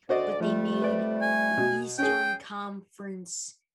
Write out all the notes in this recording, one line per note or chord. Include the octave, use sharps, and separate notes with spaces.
D2 F#4 C5 D5 D#5
F2 F3 G3 A3
B4 D5
G#5
B2
C#4 G#4 G5